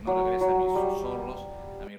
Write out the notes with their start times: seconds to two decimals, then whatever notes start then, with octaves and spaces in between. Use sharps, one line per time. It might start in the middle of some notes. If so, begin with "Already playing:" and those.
0.07 F#3
0.41 F#3
0.75 G3